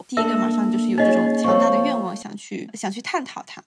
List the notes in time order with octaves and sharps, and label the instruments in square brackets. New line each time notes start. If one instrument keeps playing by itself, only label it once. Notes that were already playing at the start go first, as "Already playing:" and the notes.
[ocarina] A#3 [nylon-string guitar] D4 A4 [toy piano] A#4 E5 [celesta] E6
[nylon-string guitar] C#4 G#4 C#5 [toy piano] D#4 D#5
[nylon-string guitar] F3 C4 A4 [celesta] C#5 C#6